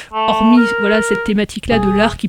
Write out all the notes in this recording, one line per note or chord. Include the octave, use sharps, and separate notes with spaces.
A3
A#4
E1 G#4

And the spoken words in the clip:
Hormis voilà, cette thématique-là de l'art qui